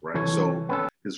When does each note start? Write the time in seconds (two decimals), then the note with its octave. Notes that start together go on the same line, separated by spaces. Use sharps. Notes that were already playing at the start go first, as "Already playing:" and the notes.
0.14 C2 E3 A4 C#5
0.69 B3 C#4 A4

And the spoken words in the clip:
right? So his